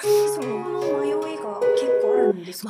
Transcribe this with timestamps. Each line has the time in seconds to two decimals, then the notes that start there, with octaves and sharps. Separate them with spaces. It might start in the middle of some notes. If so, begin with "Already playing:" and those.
0.03 C#3 G#4
0.42 C#3
0.82 D#3 C#5
1.22 D#3
1.61 G#3 B4
1.88 B4
2.01 G#4
2.15 F#4